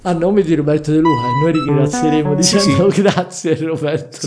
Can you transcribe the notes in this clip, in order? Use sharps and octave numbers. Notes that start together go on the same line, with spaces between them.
B5
E6
D3
B3
F#3
C#5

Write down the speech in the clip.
A nome di Roberto De Luca, e noi ringrazieremo dicendo grazie Roberto.